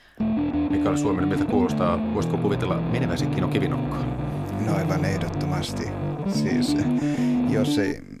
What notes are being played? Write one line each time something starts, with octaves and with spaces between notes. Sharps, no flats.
E1 A3
E1 D4
E2 D4
E2 D4
D3
E1
D3 D4
E1 D4
A3
E2 B3
D3 A3
E2
E2
B2 E3
B2
B1
B1 E3
B2
B1
B2 D3
B2
B2
B2
B1
B1
D3
G1
G2
D3 E3
D3
G1
G1
D3
G1
G1
G1
D3
D3
G3
D3 A3
D3 B3
D2 D4
D3 B3
D3 D4
D3 B3
D2
D3
B3
D4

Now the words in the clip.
Mikael Suominen, miltä kuulostaa, voisitko kuvitella meneväsi Kino Kivinokkaan? No aivan ehdottomasti. Siis jos ei